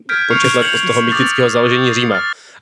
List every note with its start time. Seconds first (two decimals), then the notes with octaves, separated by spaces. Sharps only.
0.09 F6 G6 G#6 B6 D7
0.30 C#6 F6 G6 C7 C#7 F7
0.62 G6 C#7 F7 F#7
1.12 D6 D#6 A6
1.91 C7
2.12 F6 A6